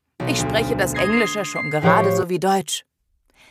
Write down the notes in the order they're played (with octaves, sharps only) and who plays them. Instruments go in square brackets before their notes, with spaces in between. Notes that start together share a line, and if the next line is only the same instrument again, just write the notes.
[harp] B1
D2
C6 D#6 G#6 A#6 C7
A#6 C7
C7
A2 F3 G4 C5 C#5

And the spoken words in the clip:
Ich spreche das Englische schon gerade so wie Deutsch.